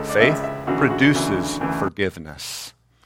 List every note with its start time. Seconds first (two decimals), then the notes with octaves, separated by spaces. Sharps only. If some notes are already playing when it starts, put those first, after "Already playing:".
Already playing: C#2 C#3 G#3 A4
0.09 D5
0.20 C#2 C#3 G#3 E5
0.44 E5
0.67 D2 C#3 E3 F#4
0.79 G#4
0.90 F#4
1.15 D2 C#3 E3
1.61 D2 C#3 E3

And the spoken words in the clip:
Faith produces forgiveness.